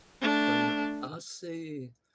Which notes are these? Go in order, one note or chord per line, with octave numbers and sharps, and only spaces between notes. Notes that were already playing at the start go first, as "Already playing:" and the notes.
A3 D4